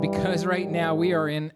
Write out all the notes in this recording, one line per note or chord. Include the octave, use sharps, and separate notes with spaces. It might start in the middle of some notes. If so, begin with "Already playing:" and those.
Already playing: G2 E3 G3
G#2 D#3 F#3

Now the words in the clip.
because right now we are in